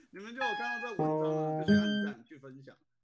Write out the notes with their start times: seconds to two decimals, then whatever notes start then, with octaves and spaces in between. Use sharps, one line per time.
0.41 G#5
0.99 D#3
1.68 G#3 G6